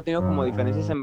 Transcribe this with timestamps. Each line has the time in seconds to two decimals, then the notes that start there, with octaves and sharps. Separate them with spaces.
0.18 F#2
0.48 G#2